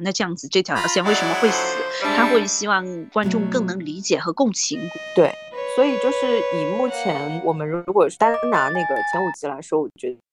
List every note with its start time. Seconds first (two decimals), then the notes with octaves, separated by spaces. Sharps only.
0.75 F4 A#5 B5
1.05 C#3 F#3 G#3 E4 D5 F#5
1.44 D3 F3 A3 C5
2.02 G3 G#3 D4 E5
3.23 B2 F#3 G#3 A3
4.75 D#5
5.53 B4 C#5
6.90 A#3 F#5
8.21 D#5
8.34 D6
8.55 A6
8.75 G#5
8.96 A6
9.13 A#5